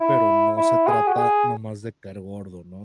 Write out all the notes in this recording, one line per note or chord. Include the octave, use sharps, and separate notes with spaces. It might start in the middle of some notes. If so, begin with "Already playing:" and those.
Already playing: E4
E4
G#4
F#4
G#4